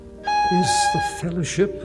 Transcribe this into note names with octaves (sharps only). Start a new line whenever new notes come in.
G#5
G#5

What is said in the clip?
is the fellowship